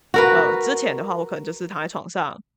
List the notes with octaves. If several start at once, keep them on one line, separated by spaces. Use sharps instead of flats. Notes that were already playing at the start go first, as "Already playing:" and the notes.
F#4 A#4 B4